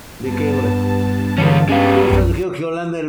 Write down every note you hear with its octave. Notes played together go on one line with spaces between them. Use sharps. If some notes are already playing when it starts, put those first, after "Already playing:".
G2 B3 A5
D2 D3 E3 G#3 B3 C#4 F5
G#3 B3 C#4 G4 F5
A#1 F#2